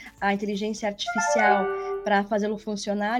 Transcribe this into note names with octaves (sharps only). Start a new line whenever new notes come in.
F5
A5
D5
F#5
G4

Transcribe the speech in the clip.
a inteligência artificial para fazê-lo funcionar.